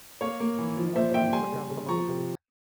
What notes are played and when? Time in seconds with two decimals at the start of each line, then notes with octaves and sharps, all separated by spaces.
0.21 A#3 C#5 F5
0.40 A#3
0.58 E3
0.77 F3
0.96 A#2 C5 E5
1.14 A#2 E5 G5
1.33 G3 G#5 C6
1.52 C#3
1.70 C#3
1.88 F3 A#5 C#6
2.08 C3